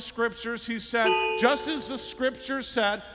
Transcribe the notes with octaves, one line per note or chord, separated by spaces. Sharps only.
F#4 A4 A5 D#7 F7 F#7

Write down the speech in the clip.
scriptures, He said, just as the scripture said,